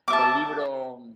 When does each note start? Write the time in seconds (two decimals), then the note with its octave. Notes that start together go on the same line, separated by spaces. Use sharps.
0.08 D6
0.10 E5
0.13 A5